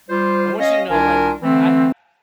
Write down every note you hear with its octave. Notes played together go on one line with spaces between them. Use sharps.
G3 F4 C5
C#4 D#5 F5
C2 D#3 D4 F4 A#4 G#5
D3 E3 A3 C4